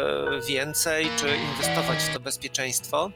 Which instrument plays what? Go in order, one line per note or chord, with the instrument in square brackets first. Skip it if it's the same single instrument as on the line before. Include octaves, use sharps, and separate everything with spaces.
[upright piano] A#4 F#6
[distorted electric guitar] E3 [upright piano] A#3
[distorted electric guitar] F2 A#2
[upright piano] E3 D5 F#5 [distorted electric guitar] C#4 G4
[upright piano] D#3